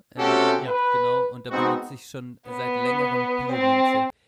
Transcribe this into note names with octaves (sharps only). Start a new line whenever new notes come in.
C3 A3 C#4 F#4 G4 A4
B4
G#3 B3 C4 D#4 F#4
B3
C4